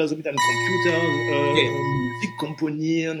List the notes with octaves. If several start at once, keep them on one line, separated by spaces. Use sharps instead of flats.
A#2 B5 A#6 C#7